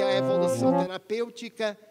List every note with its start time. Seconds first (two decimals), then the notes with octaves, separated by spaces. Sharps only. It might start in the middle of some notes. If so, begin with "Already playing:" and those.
Already playing: C4
0.10 C3
0.28 F3
0.45 A#2
0.58 C4
0.63 F3
0.68 C#4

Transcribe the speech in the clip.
a evolução terapêutica